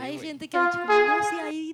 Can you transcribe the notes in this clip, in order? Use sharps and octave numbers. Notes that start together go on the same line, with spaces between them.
F4
G#4